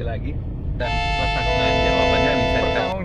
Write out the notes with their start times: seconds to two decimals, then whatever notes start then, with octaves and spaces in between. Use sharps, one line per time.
0.82 A4 F5
1.46 F2 B4 E5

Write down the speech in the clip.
lagi dan pertanggungan jawabannya bisa di pertanggung